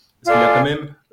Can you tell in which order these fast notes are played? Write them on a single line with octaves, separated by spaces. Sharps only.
F4 D5 A4 G#5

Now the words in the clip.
Parce qu'il y a quand même,